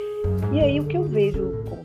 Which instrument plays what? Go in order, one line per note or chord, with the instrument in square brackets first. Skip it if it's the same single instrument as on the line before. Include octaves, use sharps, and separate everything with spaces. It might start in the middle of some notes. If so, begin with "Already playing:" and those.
Already playing: [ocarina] G#4
[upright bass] F#2
G#2
[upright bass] D3 [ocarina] A4
[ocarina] G#4
A4
G#4
F#4
G#4
[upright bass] C#3 [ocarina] A4
[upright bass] A2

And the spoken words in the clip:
E aí o que eu vejo como